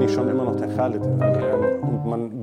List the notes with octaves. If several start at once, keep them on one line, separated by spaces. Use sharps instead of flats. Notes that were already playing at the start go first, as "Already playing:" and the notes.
Already playing: G#2 G3
C4
G#2
G#2
F1 C5
D#5
G3
C5
F2 B4
C5
D3